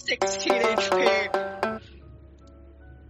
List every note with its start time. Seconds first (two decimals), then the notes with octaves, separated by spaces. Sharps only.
0.22 G3
0.50 G3
0.64 A3
0.78 G3
0.92 F#3
1.06 G3
1.34 G3
1.63 A3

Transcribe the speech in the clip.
16 HP.